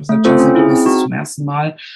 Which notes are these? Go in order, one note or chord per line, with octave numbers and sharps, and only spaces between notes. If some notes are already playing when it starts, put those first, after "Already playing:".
A3
C4 F4 A4 C5
C#4
E4 G#4
C4
D#4 F#4